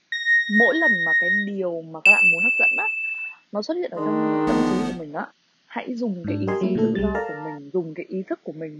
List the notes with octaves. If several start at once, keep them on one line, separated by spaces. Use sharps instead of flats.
A#6
E7
D#3 G#3 D4
G1 F3 B3
G#2 D4
G4 A#4 D#5 G#5 C6
F#3 G3 A#3 E4
A#2 D3 A3 E4 A4
C2 G3 G#3 A6
A4 A#4 D5 F5 A5 A#5